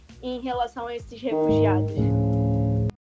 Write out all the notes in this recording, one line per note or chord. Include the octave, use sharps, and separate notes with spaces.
D#3
G#2 G#3
D2 A2 C#3 F3